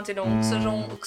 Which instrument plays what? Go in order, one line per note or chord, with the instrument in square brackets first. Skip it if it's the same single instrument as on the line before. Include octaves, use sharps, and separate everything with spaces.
[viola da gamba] A2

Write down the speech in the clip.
Antena 1, que, sejam, que